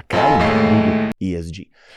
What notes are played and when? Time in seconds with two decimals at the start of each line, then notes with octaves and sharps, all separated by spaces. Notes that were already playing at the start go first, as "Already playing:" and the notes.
0.13 F2 F4 A4 D#5 G#5
0.39 D#2 A2 G#3 A3 D#5 C7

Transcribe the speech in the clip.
krajiny budú ESG.